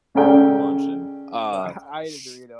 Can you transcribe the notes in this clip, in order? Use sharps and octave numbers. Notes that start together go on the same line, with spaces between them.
C#3 G#3 C#4 A4 D5 G5